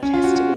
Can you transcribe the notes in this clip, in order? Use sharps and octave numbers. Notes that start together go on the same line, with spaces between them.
C#4
F4
F#4
F#4